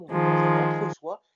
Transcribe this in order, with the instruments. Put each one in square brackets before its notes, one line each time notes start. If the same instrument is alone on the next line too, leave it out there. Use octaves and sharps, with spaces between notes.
[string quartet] D#3 F3 G#3